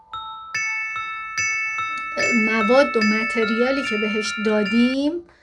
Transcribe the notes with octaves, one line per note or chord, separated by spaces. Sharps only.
E6
A6 C#7 E7
E6
A6 C#7 E7
E6
A6 C#7 E7
E6
A6 C#7 E7
F6
A6 D7 F7
F6
A6 D7 F7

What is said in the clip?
مواد و متریالی که بهش دادیم